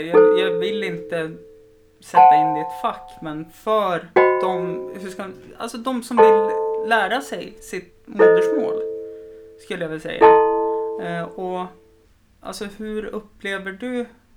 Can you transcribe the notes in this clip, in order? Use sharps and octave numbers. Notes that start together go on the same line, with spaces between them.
D#4 A4 C5
C5 F#5 A5 C6
F#4 C5 D#5 G5 B5
A4 C5 D#5 A5 C6
E4 A4 C5 D#5
E4 A4 D#5 A5 C6